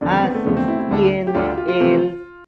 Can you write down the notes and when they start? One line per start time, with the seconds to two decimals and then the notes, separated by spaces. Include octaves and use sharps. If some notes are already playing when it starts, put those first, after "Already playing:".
0.01 E2 D3 F3 D4
0.12 C4
0.23 B3
0.34 A3
0.46 E2 D3 F3 A3
0.57 C4
0.68 E4
0.79 E4
0.91 D2 D3 G3 D4 A4
1.27 G4
1.35 D2 D3 G3 D4 F4 A4
1.58 F4
1.68 F4
1.80 C3 E3 A3 C4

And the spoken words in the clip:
haces tiene el